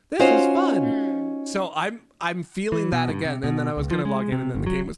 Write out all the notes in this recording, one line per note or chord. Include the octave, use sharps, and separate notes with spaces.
C#4 D#4 F4 F#4 C5
E3
B2
G2
C3
B2
C#2
F3
G#3
C3
G1
F#3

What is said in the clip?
This is fun. Hmm. So I'm I'm feeling that again. And then I was gonna log in and then the game was